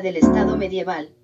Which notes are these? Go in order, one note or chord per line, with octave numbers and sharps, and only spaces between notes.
D2 D3 F#3 C4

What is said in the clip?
del Estado medieval,